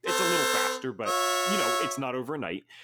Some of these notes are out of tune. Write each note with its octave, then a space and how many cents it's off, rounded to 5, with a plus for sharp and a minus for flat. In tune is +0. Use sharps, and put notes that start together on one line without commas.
C4 -40 A4 +20 C5 +25
F4 +40 C#5 -10 E5 +0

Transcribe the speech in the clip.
It's a little faster, but you know, it's not overnight.